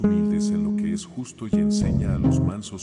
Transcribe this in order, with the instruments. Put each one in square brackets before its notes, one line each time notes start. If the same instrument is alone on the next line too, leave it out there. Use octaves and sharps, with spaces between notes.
[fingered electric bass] G#3
G#3
F1 C#2
F2 C3 D#3 C4